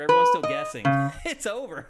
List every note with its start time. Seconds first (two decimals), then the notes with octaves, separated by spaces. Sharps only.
0.09 B4
0.43 D#5
0.85 C#3